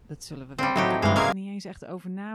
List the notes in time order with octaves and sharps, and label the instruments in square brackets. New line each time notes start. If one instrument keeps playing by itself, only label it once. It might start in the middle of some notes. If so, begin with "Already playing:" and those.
[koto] G3 C4
[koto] A2 D#4 G4 [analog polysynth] F#3
[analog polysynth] G2 D3 G#3 [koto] E3 F5
[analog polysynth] C#3 F5 G#6 [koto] F#3 G#3 A#3